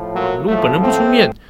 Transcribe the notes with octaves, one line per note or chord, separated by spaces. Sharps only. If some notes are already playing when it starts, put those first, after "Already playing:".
Already playing: A2 F3
F#3 A#3
A2 F3 A3
A3 C4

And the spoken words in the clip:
啊，如果本人不出面，